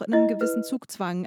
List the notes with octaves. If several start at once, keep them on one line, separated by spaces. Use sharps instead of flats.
E4 D#5
B4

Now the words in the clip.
in einem gewissen Zugzwang,